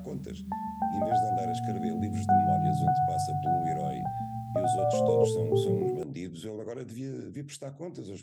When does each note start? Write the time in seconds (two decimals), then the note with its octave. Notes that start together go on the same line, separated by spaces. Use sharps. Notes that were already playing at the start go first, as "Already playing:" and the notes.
Already playing: D#2 F#3
0.08 G3
0.23 D#2
0.38 G3
0.52 A3 A5
0.67 D#2
0.82 A3 G5
0.96 A3
1.02 D#5
1.11 A#2 F#5
1.25 A#2
1.40 A#3
1.56 A#2
1.70 A3
1.85 A3
1.99 G2
2.14 G2
2.29 G3 F#5
2.44 D#3
2.58 D#3
2.73 C3
2.87 D3 F#5
3.02 G2
3.17 G2
3.32 D3
3.46 F#3 F#5
3.61 C2
3.76 F#3
3.91 C2
4.05 A#2 G5
4.20 A3
4.35 A#2
4.49 A#2
4.56 D#5
4.64 A#2 F#5
4.78 A#2 D5
4.93 A3 C5
5.08 A#2 A#4
5.22 A2 A4
5.38 A2
5.52 A2 G4
5.67 F#3
5.82 F#4